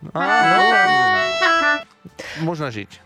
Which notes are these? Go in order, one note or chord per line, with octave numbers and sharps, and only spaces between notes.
C#4
D4 F#5
E4
F#4
G4
F#4
E5
F#4
E4
D4